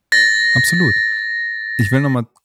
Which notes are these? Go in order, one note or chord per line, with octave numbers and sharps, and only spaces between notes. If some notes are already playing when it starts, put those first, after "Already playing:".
A6 A#6